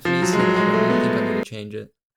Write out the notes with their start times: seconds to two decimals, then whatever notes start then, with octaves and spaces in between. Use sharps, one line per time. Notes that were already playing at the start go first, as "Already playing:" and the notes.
0.05 F3
0.22 F#3
0.33 G#3
0.39 F#3
0.56 G#3
0.73 A3
0.90 B3